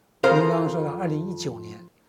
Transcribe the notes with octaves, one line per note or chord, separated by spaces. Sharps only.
F2 G#4 A#4 C5 F5